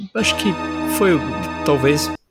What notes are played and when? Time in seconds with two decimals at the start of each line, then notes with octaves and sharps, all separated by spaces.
0.17 E2 D#4 A5 D#6